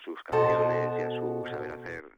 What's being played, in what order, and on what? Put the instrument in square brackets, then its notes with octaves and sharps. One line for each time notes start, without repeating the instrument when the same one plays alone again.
[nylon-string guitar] B2 F#4 A4 C5 A5